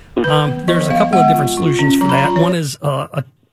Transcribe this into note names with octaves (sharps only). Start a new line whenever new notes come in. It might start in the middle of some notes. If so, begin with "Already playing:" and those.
D#3 B4
B3
F3 D#5
B3 F5
G#3 F#5
F4
F4
C#4
F#3 A#5
B5
A#5
F4
C#5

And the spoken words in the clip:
Um, there's a couple of different solutions for that. One is uh, a,